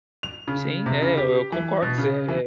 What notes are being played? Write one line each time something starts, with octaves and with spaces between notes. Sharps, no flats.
F7
C#3
C3
C#3
G4
E3
B2
C#3
E3